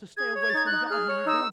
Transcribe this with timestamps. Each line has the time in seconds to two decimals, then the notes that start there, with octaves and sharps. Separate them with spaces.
0.17 G#4 G#6
0.35 C#5
0.41 G#6
0.50 A6
0.54 D#4 G#6
0.66 F#6
0.72 D#4
0.90 G#4 F6
1.08 C#5
1.26 D#4 E6